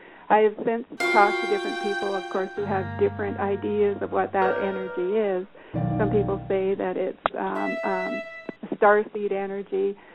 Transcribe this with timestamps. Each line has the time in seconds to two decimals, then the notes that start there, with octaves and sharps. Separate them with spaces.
1.00 F4 F#4 F5 G5 C#6
2.57 G2 D3 G#3 A#3
4.42 A#4 B4 C#5 D5 E5 D6
5.73 B1 E2 D#3 D5 F5
7.55 E5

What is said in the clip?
I have since talked to different people, of course, who have different ideas of what that energy is. Some people say that it's um, um, star seed energy.